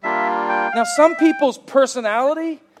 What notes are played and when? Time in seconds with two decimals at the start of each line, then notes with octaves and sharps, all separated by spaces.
0.03 G3 A#3 D4 F4 E5
0.49 G5
0.72 F5
0.96 E5
1.18 G5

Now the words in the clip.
Now, some people's personality